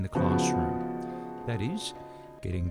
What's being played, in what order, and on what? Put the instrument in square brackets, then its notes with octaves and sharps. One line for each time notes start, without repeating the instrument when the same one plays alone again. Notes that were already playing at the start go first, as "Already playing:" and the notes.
[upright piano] C#3 F3 B3 F#4